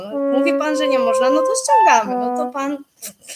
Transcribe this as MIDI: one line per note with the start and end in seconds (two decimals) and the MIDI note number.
0.14 0.60 61
0.67 1.59 72
1.69 2.00 81
2.08 2.47 59